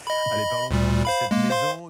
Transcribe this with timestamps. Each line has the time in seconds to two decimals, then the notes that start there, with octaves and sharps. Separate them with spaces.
0.07 D#5 B5
0.71 D2 A#2 G3
1.05 C5 F5 B5
1.31 G#3 A#3
1.50 C5 F5 C6